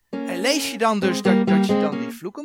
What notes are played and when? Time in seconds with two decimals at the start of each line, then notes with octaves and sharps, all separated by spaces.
0.13 A#3 C#4
1.02 G#3 C4
1.25 G3 A#3
1.47 G3 A#3
1.69 G#3 C4
1.92 A#3 C#4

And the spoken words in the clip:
En lees je dan dus dat, dat je dan die vloeken